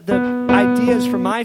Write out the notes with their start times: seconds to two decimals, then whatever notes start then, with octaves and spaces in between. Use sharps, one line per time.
0.11 B3
0.49 B3
0.87 B3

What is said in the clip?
the ideas for my